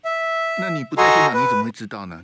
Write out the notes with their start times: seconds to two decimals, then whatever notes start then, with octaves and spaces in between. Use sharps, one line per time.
0.05 E5
0.98 F#4 A4 D#5 G#5 A#5 C6
1.34 B4